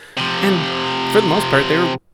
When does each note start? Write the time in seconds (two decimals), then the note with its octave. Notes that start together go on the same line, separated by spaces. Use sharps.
0.18 C3 F3